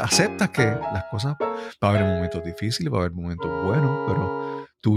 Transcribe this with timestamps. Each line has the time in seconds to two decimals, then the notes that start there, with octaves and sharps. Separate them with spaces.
0.12 F#2 F4 G4 G#5 D#7
0.57 D2 E3 A#4 D5 F#5 F6
0.81 E5 G#5 A#5
1.40 A#3 A4 C#5 A#5 E6
1.95 G#4 E5
3.40 C#3 A#4 B5